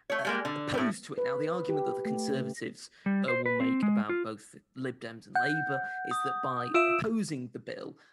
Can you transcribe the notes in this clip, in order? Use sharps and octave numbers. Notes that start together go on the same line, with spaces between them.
A3 C#5
G3 G#3 A#3
D3
A2 G3
B4
G4
A3
C#3
G3
C5
B4
C4
G#3
F4
F#5 G6
D#6
F4 E5 E6 D7 E7